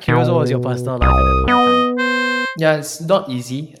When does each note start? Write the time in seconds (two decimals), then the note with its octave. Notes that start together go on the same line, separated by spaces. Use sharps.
0.08 B2
1.02 C2 D#6
1.48 B3 D#5
1.98 C5